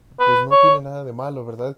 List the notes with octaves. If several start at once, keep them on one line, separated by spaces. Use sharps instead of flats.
B4
C#5